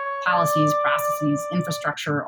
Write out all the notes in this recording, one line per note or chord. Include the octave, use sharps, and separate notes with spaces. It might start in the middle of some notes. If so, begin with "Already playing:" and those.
Already playing: C#5
D5
D5